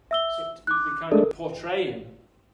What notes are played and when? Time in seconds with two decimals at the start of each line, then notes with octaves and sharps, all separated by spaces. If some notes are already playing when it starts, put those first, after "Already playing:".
0.11 E5 E6 G7
0.67 D6 F#6
1.12 G#3 A3 D4 A4 A#4